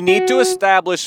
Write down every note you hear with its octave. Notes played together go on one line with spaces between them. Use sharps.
F#4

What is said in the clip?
need to establish